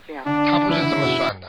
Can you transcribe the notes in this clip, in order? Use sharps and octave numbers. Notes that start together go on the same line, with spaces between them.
D3 D4
E3 E4
D3
C#3
B2